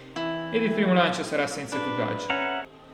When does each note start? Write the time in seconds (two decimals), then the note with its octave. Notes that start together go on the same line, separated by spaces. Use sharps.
0.16 E3 E4
1.72 D4 B4
2.30 C#4 E5 F#5 A#5